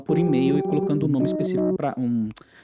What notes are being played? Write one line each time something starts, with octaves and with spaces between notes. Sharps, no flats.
F3 G4
F3
F#3
F#3
G3
C3
F#3 D#4
F#3
D#4